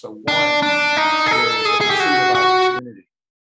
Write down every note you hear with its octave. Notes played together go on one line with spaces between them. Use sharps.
D4
D4
D#4
G#4
A4
G#4
G#4
G4
F#4
F#4